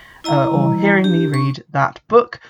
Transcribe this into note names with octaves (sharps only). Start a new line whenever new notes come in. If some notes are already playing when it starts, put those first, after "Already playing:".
E4 D#5 A#5
E3 F3 G3
D4 G4
C#6